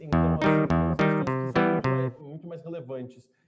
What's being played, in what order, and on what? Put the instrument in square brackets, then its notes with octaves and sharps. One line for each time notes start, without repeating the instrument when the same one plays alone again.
[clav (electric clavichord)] E2
D#3 G3 D#4
E2
D#3 G3 D#4
C3
E3 G3 B3 E4
C3